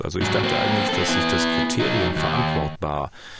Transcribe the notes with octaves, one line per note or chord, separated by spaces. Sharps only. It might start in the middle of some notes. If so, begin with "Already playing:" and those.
G#2 F#3
A#3 C4
C4 A4
B3 E4
F#3 D#4
D#2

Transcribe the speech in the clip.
Also ich dachte eigentlich, dass sich das Kriterium verantwortbar